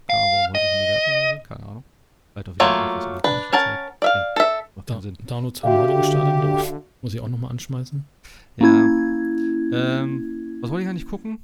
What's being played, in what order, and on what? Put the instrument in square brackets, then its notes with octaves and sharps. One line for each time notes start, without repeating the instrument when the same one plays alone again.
[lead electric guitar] F5
D#5
[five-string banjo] F#3 A3 A#3 F4
D4 B4
C#4 A#4 F#5 A5
D5 E5 F5
A4 E5
[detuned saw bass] D3 [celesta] F#4 E5 F5 [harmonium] G4
[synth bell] A#3 C#4 E4 G#6